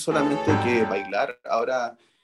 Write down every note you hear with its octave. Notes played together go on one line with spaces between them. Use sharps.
D2 E3 G#4 A4 C#5
F2 G#2 F#3 G3 G5